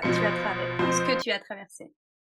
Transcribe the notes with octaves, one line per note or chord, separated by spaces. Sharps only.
B2 F3 C5 C#7
B2 F3 C4 C5